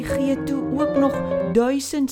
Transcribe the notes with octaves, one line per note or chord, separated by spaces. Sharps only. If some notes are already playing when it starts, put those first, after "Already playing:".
Already playing: D#3
F2 C#5
D#3
D#2
D5
F3
C#5
F2 C5
C#5
G3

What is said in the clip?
gee toe ook nog 1000